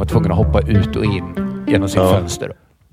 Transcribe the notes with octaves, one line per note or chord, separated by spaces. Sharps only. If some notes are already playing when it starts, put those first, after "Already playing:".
Already playing: D2
E3
D2
A3
C3
G3
D4
F4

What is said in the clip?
var tvungen att hoppa ut och in genom sitt Ja. fönster.